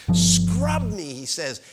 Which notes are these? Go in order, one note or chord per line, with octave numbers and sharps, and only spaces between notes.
G1 F3